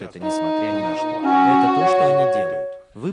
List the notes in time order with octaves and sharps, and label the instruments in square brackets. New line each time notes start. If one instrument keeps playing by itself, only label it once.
[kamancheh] D#4
[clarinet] C#4 [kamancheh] F#4
[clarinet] C#5